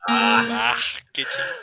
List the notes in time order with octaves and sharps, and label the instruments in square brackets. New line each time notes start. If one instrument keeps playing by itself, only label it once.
[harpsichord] A#3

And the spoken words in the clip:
mar- Marketing.